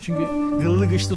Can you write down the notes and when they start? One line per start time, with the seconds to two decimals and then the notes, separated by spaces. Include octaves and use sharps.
0.11 D4
0.56 G2